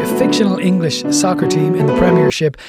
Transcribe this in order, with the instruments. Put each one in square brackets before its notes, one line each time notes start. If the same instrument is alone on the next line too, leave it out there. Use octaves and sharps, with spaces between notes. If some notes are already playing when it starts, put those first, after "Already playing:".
Already playing: [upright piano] F#3 A3 B3 F#4 A4 B4
F#3 F#4
D3 D4
B3
D3 D4
F#3 F#4
A3 A4
B3 B4
A3 A4
F#3 F#4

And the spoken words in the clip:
a fictional English soccer team in the Premiership,